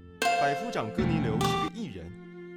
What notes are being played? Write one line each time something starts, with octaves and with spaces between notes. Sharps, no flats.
C5 F5
E1 D2 A3
G4 D6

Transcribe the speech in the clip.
百夫长哥尼流是个异人，